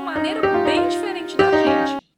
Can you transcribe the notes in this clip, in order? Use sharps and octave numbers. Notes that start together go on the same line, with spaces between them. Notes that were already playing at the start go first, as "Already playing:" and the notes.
Already playing: C#4
D#4
G4
F4
D#4
F4
G4
D#4
C#4